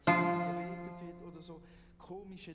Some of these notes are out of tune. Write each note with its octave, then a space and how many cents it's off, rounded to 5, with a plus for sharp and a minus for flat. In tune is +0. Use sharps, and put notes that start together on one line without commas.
F3 +0 F4 -15